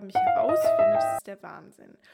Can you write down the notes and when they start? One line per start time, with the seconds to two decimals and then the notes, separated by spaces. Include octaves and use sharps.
0.15 F#5
0.27 F5
0.37 E5
0.49 D#5
0.64 E5
0.79 E5
0.95 G5